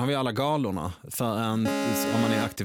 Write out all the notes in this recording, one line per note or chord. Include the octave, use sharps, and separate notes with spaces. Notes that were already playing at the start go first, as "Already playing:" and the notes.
G#3 C#4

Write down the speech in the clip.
har vi alla galorna. För en, om man är aktiv